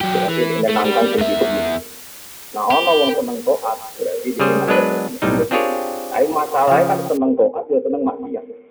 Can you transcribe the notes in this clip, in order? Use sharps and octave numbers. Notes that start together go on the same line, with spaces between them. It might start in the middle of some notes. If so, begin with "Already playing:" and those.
F#3 G4
E3
A3
G3
E2 E5
G4
C#3 G3 G#4 C5
F#3 G#3 B3 D4 B4
B1 A2 G3 D#4
C4 D4 F4 G4 G#4 C#5
C#3 F3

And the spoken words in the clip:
Berarti dia nantang sing dibuli. Nah, ono wong seneng toat, berarti dia ngajak damai. Tapi masalahnya kan seneng toat, ya seneng maksiat.